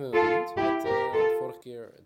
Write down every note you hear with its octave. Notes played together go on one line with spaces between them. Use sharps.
F4 A4
E4 G4
G4 A#4
F4 A4